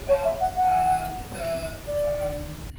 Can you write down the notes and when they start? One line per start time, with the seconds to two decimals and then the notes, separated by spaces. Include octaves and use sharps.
0.08 C#5
0.25 E5
0.41 F#5
0.57 F#5
1.87 D5